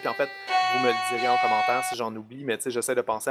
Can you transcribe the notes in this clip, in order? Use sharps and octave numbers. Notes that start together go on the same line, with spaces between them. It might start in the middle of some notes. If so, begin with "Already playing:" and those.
Already playing: G4
F#4
F#4